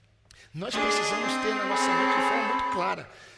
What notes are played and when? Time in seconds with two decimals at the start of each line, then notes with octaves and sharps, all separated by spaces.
0.73 D4 G#4 D#5 C6 D#6
1.22 C4
1.69 C#4 G#4 A4 B5